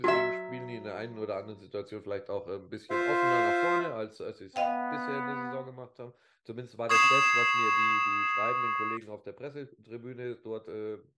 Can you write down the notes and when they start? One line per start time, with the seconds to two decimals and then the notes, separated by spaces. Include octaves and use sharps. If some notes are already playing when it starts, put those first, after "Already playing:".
0.04 F#3 F#4 E5
2.90 F4 C5 E5 F5
4.56 B3 D#5 F5 G5
6.89 C#6 D#6 G#6 C7 E7